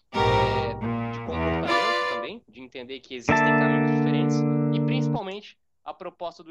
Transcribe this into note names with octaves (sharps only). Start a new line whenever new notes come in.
A#1 G#2 B2 G4 A#4
A#2
E2
F4 B4 D5
D3 A#3 E5 A5